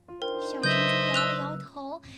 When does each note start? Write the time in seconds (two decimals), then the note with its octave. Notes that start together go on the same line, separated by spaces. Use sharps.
0.22 D4 D#4 A#4 C5 G5
0.63 C#3 F#3 B4 D#5 E5 G6
1.14 E6 F#6 F7